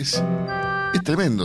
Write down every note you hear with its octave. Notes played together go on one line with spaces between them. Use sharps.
C3 F3 F#3 B4
G4 G6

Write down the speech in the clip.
es, es tremendo.